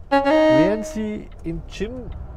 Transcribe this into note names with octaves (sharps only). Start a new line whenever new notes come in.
C#4
C#4
D#4